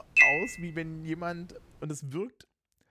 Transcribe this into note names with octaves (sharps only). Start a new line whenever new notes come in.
B6 C7 D#7 E7